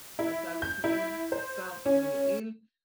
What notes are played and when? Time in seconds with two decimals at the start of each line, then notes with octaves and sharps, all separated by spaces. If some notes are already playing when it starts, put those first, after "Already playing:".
0.19 E4
0.62 G6
0.84 E4
1.32 C5
1.86 C#4